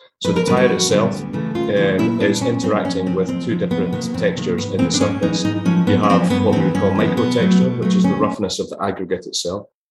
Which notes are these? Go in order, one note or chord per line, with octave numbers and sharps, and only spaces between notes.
F2 B4
A#4
D3 G3 B3 B4
F#4
F2
D3 G3 B3
D2
C#3 E3 A3
D2 F4
C#3 E3 A3
A#2 E4
G3 B3 D4
A#2 C#4
G3 B3 C4
F2 C#4
C3 F3 C4
F2 C4
C3 F3
F2 B3
C3 D#3 G3 A#3 B3
F2 C4
C3 D#3 G3 A#3
G#2 B3
E3 G#3 B3 C4
D4
G#2 C#4
E3 G#3 B3 D#4
G#2 D#4
F3 G#3 C#4
G#2 B3
C#4
F3 G#3 C4
G2 B3
E3 G#3 B3 C4
G2 C#4
E3 G#3 B3
B2 B3
F#3 A3
B2
F#3 A3
D2 C#4